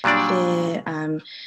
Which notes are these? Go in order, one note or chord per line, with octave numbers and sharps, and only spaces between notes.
A#2 F#3 G3 D4 D5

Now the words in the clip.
fear, um,